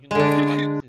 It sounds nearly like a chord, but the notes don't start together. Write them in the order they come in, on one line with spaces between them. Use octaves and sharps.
G#3 D3 D4